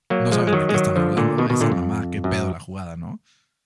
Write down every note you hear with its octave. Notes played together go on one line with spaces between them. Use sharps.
F#3 A#3
F3 G#3
G#3
D#3 F#3
G#3
D#3 F#3
D3 F3
A#2 D3
B2 D#3
B2 D#3
A#2 D3
F2
F#2